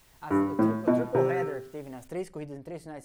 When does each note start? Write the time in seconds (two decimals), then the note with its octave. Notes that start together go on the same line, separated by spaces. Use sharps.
0.31 G2
0.59 A2
0.87 B2
1.15 C3